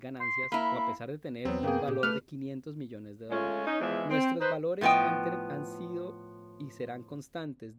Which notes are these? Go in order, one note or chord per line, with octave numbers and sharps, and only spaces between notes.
C6
A#3 E4 B5
E2 F#3 B3 C4
F#2 A#3 B3 G#4 G5
A#2 C#3 G4
A3 B4 F6 F#6
G#3 A3 C#4 F4
C#4 D#4
E2 E3 F3 G#3 E5
C4
D#4 B4 C5
A2 F3 B3 D#5 G5